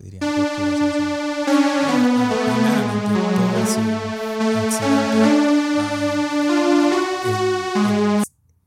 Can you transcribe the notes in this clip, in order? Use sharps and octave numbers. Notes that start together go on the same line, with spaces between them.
D4
C#4
B3
A3
G#3
F#3
A3
A3
C#4
D4
F4
F#4
F#4
G#3